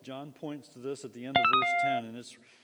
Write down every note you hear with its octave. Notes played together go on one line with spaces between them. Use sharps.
F5
E6
D#6
F5